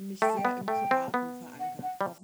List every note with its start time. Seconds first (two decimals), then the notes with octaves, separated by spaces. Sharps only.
0.22 A3 G5
0.30 A5
0.37 G5
0.45 B3
0.68 A3 G5
0.91 C4
1.14 B3
1.60 F#5
1.83 F#5
2.01 G3